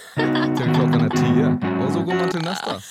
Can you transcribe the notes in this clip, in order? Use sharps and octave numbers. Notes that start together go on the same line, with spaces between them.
C#3 B3 D#4 F#4
G#2 D#3 B3 F#4
G#2 D#3 B3 F#4
G#2 F#3 C#4 F#4
F#3 C#4 F#4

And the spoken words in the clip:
till klockan är tio. Och så går man till nästa.